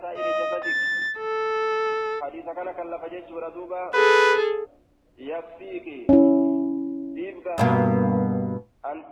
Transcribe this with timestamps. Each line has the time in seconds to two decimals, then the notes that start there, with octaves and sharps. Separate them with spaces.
0.18 D#5
0.65 A6
1.18 A4
3.94 G#4 A4 B4
6.09 C#4 E4
7.58 G2 B2 A#3